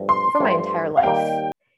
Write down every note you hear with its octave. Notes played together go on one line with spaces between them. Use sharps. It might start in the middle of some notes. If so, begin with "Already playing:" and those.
Already playing: G2 F3 A3
C6
G2 F3 A3
F5
D#2 D#3 G3 A#3 G5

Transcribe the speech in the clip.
for my entire life.